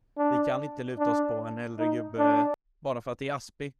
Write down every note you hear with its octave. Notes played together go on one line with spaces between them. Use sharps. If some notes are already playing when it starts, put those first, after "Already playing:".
D4
D4
D#4
D4